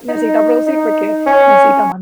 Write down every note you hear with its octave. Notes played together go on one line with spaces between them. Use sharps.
D#4
D#4
C#4